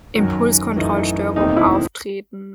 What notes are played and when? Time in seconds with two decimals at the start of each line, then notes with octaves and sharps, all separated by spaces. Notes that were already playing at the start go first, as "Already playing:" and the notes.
0.15 F#2 D#3 F#3
0.76 F#2 E3 A3 D#4
1.36 E1 D#2 D#3 A3 C4 D#4
1.56 E4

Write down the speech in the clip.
Impulskontrollstörungen auftreten